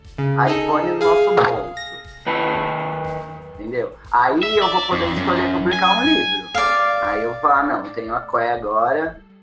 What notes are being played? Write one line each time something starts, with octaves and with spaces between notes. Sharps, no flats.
C#3
D#4 G#4 A4
G#4 F5
A#6
D#3 B4 G5 A5 B5
E5
D5
F2
F#2
G#5
D5 F5